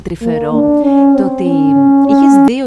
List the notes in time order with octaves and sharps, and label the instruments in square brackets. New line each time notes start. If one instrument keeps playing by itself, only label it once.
[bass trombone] A#3
D4
C#4
C4
C#4
C#4